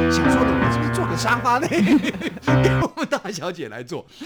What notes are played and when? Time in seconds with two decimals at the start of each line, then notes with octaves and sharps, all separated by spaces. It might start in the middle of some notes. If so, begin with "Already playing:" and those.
Already playing: E2 E3
0.24 C2 C3
0.62 A#2
2.47 C2 C3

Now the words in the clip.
想说呢，我是不是做个沙发呢，给我们大小姐来做？